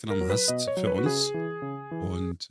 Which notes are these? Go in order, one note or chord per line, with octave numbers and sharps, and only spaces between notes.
A#4
F#3
B4
B2 D#5
C#5
F#3
B4
F#4
C#3 G#4
E3
C#3
E3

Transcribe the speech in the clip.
genommen hast für uns und